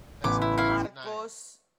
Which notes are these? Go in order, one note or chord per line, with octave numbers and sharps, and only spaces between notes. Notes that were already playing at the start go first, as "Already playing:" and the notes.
A1 B3 C#4 D6
E4
E4 F5